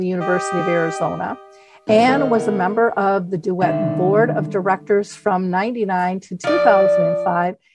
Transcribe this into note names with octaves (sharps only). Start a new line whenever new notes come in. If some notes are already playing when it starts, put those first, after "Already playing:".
G4 D#5
G2 B2 F3
D#3 B3 A4 D#5 F5
E2 C#3 E4 A#4 F#5
C2 G#2 D3 D#3 E5
F3 D5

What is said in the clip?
the University of Arizona. Ann was a member of the Duet Board of Directors from 99 to 2005